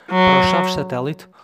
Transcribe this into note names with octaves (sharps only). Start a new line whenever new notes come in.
F#3